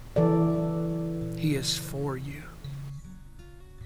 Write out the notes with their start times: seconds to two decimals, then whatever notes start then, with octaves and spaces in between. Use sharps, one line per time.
0.16 E3 A4 D5